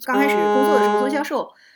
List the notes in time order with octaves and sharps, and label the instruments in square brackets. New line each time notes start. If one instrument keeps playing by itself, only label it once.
[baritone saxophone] G#3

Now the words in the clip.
刚开始工作的时候做销售，